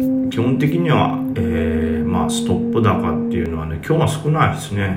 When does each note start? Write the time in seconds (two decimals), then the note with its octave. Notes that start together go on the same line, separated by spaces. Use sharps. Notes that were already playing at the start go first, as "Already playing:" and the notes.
Already playing: C4
0.33 C4
1.36 A#3
2.91 A#3